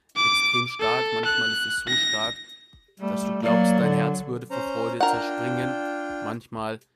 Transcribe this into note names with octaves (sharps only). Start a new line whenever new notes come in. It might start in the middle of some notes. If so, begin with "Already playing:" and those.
D6
A4
F#6
A#6
G3 A3
F#3 A#3 D5
D3
C#4 C5 A#5
D4 F4 A#4 F#5 G5